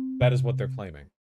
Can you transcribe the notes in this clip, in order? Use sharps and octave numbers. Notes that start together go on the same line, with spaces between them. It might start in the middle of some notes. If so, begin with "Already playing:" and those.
Already playing: C4
C3